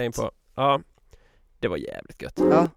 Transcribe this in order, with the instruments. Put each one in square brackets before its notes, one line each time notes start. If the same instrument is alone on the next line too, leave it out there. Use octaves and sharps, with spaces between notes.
[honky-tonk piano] F#3 C4 G#4 [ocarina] D#4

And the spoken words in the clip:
in på. Ja, det var jävligt gött. ja.